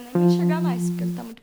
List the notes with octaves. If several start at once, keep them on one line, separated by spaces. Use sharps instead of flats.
F3